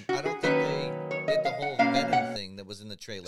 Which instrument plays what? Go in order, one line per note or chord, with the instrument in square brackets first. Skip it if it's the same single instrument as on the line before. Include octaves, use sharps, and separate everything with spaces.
[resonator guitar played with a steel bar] F#4
G#4
D#3 F#3 A#3 C#4 B4
C#5
D#5
F5
F#5
B2 A#3 C#4 F5
F5
F#5